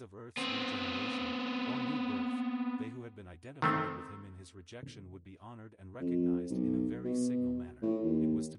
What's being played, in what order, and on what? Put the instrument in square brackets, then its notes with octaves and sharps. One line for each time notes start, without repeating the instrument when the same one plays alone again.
[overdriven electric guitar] B3 C4
[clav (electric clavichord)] D#3 A3 C4
[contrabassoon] F2
B1
B2
A2
D#2